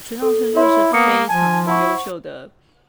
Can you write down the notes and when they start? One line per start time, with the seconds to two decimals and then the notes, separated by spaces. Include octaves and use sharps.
0.22 A4
0.56 E4 C#5 E5 C6
0.93 A#3 B3 D#6 C#7
1.29 F3 G#5 A5
1.67 E4 C5 F#5 C#6